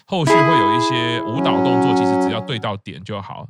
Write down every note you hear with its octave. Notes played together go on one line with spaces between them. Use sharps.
E4 G#4
F#3 C#4